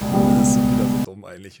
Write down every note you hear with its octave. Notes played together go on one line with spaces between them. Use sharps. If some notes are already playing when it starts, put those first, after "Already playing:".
Already playing: C#2 B2 G3 B3
C#2 B2 G3 B3